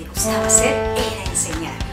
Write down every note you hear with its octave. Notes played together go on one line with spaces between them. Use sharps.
A3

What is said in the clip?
le gustaba hacer era enseñar.